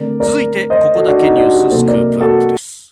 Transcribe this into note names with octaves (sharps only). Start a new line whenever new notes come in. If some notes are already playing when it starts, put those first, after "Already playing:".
Already playing: D3 A3 C4 A#4 D5
A#4 D5
C5 D#5
F#4 A4
D4 F#4
D#4
D4 F#4
D#4 G4
C3 F#3 A#3 A4 C5
A#4 D5
F#4 A4